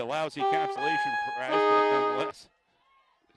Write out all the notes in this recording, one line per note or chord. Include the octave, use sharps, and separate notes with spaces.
G4
G#5
D#4 G#4